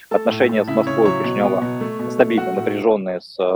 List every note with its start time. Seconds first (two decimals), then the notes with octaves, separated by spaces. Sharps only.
0.11 A3 A4 A5
0.30 A2
0.49 A2
0.68 C#3 E4 E5
0.87 C#3 C#5
1.05 F#3 C#5
1.24 B2
1.43 B3
1.62 B2
1.81 A3
1.99 B2
2.18 A3
2.37 A3 F#4 F#5
2.57 A2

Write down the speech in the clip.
Отношения с Москвой у Кишинева стабильно напряженные с